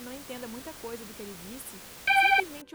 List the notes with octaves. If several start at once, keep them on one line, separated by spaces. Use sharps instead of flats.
G5